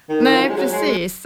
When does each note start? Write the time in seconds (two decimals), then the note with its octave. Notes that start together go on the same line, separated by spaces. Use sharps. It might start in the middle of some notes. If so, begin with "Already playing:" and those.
0.09 D#3
0.26 D#3
0.33 F3
0.41 F#3
0.49 G#3
0.57 F#3
0.70 F#3
0.73 G#3